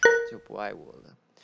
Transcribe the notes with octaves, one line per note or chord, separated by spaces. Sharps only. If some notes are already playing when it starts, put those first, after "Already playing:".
A#4 F#6